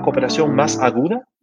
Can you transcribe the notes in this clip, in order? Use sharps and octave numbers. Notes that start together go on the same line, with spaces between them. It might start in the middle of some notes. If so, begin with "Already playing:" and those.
Already playing: C2
D4
A3
A2
A2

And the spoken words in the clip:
cooperación más aguda